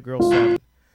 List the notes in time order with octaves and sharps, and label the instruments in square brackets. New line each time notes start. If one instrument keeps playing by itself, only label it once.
[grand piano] F4